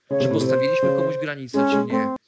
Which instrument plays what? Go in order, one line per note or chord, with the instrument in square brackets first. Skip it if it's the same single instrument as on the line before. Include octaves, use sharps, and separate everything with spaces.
[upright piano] C#3 [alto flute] C#5
[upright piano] C3
A2
C3
[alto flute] C5
[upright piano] C#3
[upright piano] G#3 [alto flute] C#4
[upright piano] G#3
[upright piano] A3 [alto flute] C4